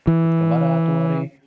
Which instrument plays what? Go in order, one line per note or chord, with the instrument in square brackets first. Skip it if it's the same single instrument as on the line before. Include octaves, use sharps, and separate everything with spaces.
[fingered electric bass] E3